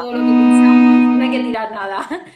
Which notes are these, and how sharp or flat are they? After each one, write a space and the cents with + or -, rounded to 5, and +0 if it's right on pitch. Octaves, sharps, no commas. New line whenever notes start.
B3 +0 D#4 +0